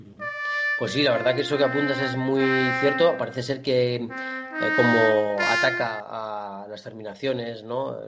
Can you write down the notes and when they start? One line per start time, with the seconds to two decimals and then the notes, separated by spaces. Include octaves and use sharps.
0.21 D5
1.07 F4
1.51 C4
2.37 C4
4.10 C4
4.53 D#4
5.38 F4